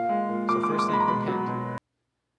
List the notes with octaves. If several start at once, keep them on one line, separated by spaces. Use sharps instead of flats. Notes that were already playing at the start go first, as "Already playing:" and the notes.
Already playing: A#2 F5
G#3
A#2
A#2 D6
D6
G#3
D6
G#3 B5
A#5
B2 B5
F#3
B2